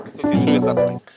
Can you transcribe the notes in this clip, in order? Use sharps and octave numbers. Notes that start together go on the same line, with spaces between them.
D4
B2 F#3 C#4
B3 D4
A4 C#5
B4 D5